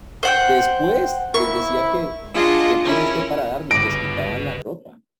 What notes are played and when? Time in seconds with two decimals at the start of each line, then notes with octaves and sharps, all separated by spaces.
0.23 C5 F#5 G5
1.34 E4 A#4 C#6
2.35 D4 F4 G#4 D#5 F#5
2.85 C#4 E4 A#4
3.71 G1 C#3 B4 D#5 D6 A#6 D7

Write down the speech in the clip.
Después les decía que, ¿qué tiene usted para darme? Y les quitaban la ropa,